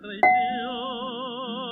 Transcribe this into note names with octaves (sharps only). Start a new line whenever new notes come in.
F#5